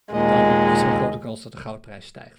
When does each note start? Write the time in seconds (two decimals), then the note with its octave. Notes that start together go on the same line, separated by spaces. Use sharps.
0.13 D#2 A#2 G#3 D#5